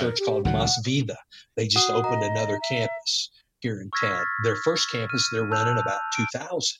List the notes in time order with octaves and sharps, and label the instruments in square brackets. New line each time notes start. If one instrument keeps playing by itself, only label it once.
[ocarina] A#4
G4
[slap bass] C#2 D#3 F#3 [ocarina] F#5
[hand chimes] F#4 F#5 D#6
[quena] D#5 [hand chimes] A#5
[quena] E5
[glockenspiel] C#6 E6 F6 G#6 A#6 B6
F6 A6
F6 D#7
A5 E6 F#6 G6 F7
D7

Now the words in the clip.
church called Mas Vida. They just opened another campus here in town. Their first campus, they're running about 2,000.